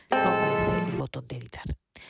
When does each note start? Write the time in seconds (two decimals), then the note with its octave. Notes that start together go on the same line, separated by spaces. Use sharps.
0.12 A2 F3 G3 G#3 C4 A4